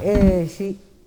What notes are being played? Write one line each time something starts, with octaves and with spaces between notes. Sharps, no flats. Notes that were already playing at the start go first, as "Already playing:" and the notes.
B3
G3
E4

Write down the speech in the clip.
Eh, sì.